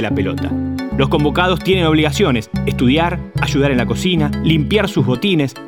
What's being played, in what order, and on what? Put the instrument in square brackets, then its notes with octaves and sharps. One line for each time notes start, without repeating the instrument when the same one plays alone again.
[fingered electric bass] F2 C#3 C#4
C#4
C4
C#2 C#3 G#3
D#2 C#3
C#2 C#3 G3
C2 C3 D#3
G3
D#2 C#3 G#3
C#3 G3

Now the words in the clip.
la pelota. Los convocados tienen obligaciones, estudiar, ayudar en la cocina, limpiar sus botines,